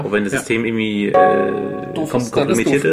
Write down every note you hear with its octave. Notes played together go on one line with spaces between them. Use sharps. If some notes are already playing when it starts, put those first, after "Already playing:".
C#5 F#5